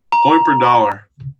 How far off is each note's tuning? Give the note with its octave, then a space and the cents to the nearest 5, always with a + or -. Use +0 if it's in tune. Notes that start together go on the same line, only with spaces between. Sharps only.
A#5 +15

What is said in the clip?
Point per dollar.